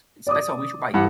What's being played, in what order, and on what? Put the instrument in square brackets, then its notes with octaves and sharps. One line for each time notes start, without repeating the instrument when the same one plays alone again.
[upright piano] D5 D6 D#6
[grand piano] G2 E3 F#5